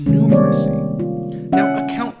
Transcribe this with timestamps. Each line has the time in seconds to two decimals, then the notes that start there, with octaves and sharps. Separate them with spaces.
0.06 C3 D#3 G#3 C#4
0.29 G3 A#3 C4 C#5 D5
1.00 F4
1.52 C#4 E5 F#5